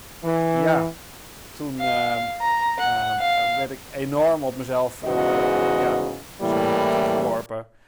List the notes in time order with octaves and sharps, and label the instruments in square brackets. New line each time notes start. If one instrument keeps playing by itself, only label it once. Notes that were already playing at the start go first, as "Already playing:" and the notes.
[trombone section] E3
[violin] F5
A#5
F#5
F5
[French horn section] E2 G#2 C#3 F#4 D#5
A2 E3 G3 A#3